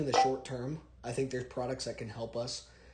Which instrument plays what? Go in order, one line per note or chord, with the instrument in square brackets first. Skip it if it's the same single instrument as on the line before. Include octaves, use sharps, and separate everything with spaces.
[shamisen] B4 E5 G5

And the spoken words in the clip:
in the short term. I think there's products that can help us